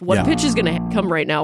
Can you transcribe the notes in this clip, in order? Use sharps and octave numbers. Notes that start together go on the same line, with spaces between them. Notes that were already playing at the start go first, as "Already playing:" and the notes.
A#1